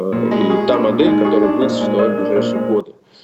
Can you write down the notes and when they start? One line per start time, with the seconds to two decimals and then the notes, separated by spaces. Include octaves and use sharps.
0.12 A#2
0.25 F4
0.31 G#3
0.41 F4
0.50 G4 G#4
0.68 D4
0.74 F4
0.87 A#2
1.00 D#4
1.06 G#3
1.25 G4 G#4
1.43 D4
1.61 A#2 C5 D#5
1.81 G#3
1.99 G#4 A#4 D5
2.18 D4
2.36 A#2 C5
2.55 G#3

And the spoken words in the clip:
и та модель, которая будет существовать в ближайшие годы.